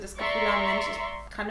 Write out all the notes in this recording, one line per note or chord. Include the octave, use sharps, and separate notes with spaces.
D5 E5 A#5 C6 C#6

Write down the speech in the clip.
das Gefühl haben, Mensch, ich kann